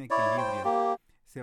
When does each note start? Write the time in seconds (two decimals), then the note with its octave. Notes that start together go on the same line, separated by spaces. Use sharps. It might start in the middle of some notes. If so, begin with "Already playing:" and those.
0.10 E4 C#5 D5
0.38 C5 G5
0.64 A#3 G4